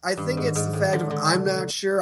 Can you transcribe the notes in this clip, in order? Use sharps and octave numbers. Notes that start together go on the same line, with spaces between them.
G2 D#3
G#2
D#3
G#2
A2 D#3
D3
G#3
D3
C3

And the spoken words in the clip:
I think it's the fact of I'm not sure.